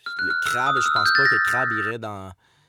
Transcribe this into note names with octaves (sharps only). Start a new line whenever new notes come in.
F6
F#6
F6
E6
D#6
F6
E6
F6
G6
A6
A#6